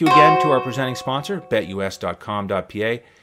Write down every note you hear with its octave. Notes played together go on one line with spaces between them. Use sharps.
F#4 C5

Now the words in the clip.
you again to our presenting sponsor, betus.com.pa.